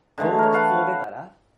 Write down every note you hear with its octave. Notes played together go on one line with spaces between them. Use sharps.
D3 E3 G#3 A3
A#4 C#5
A4 B4 F5 F#5